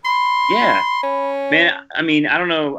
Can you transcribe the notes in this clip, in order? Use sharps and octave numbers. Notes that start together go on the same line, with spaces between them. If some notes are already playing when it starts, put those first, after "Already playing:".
B5 C6
C#4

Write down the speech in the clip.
Yeah. Man, I mean, I don't know.